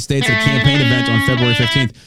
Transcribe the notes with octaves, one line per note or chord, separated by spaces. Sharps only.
B3
A3
C#4
D4
C#4
E4
D4
E4